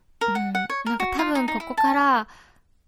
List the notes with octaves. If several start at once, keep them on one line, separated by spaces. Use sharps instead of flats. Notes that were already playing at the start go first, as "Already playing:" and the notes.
A#4
F#5
F#5
C#5
A#4
F#4
F4
D#4
D#4
E4
A5